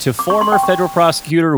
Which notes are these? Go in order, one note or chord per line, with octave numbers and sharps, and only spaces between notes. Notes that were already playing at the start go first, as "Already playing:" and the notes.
D6
C#6
C6
G5
C#6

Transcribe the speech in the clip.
to former federal prosecutor